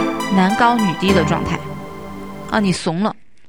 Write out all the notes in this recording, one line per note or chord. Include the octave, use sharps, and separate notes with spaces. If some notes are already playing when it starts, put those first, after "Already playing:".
Already playing: E3 A3 C4 E4 D6
B5
G5
B5
E2 D3 G3 C6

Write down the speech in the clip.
男高女低的状态。啊，你怂了。